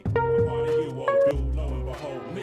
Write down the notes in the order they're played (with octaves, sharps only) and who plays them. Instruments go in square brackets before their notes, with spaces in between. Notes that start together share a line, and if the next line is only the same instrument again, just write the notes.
[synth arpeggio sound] A#4
C#5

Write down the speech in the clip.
A part of you, oh, old dude, lo and behold me.